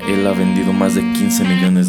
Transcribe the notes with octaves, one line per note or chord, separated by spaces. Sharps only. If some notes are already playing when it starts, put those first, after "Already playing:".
Already playing: A#3
C4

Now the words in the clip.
él ha vendido más de 15 millones